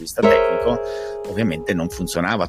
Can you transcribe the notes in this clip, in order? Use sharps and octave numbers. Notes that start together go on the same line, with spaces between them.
G#4 A#4 C5 C#5 E5